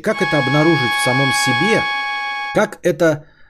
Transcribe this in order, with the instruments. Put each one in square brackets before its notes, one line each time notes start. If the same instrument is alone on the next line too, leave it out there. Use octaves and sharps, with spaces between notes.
[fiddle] G#5 C#6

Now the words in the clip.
Как это обнаружить в самом себе? Как это